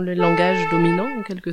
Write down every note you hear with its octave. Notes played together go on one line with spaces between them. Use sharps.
A4